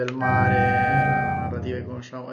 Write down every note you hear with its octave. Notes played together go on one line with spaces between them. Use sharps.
C2 F#2 A2 D#5 F#5 G5
C2 C#3
F2 G#2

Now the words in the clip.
al mare, la, la narrativa che conosciamo,